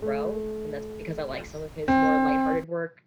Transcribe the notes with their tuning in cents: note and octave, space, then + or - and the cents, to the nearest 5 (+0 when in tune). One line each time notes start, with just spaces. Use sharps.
A3 -30
C4 +20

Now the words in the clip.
Row, and that's because I like yes. some of his more lighthearted work.